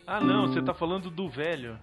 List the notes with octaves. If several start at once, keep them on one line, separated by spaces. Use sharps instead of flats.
C3 D4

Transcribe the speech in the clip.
Ah, não, você tá falando do velho.